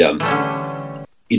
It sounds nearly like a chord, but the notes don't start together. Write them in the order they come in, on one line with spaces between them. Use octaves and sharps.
E3 A3 G3 C#4 D3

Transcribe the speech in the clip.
um, you